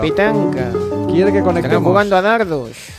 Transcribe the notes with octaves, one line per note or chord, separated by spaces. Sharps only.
G#4
D3 D4
F#3
F#2 F#3
G#4
G#2 D4
F#3
F#2 D4
B3
A#2 F3
D3